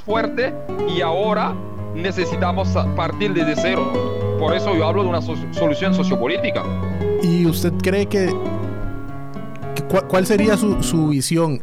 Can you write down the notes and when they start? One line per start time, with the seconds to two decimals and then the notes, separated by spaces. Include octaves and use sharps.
0.10 E4
0.15 B3 D4
0.42 C#3
0.69 C#3 F#4
0.79 G#4
0.89 F#4
0.96 C#3
1.23 F#3
1.50 G#2
1.78 G#2
2.05 A3
2.21 B4
2.31 F#2 A4
2.58 F#2
2.86 D3
3.13 D3
3.40 B3 E5
3.57 E5
3.67 B3
3.76 C#5
3.94 G#2 B4
4.21 G#2
4.48 G#2 E5
4.75 G#2
5.02 B3
5.30 E3
5.56 A2 D5
5.83 F#3
6.10 B3 D5
6.37 A2
6.56 C#5
6.64 F#2 B4
6.83 A4
6.92 E3
7.01 G#4
7.19 E3 F#4
7.46 F#2
7.73 F#3
8.00 G#2
8.16 E4
8.27 G#2 F#4
8.45 E4
8.54 G#2
8.63 C#4
8.81 C#3
9.08 C#3
9.36 A3
9.62 C#3
9.89 B2
10.17 B3
10.38 D4
10.44 B3 C#4
10.71 B2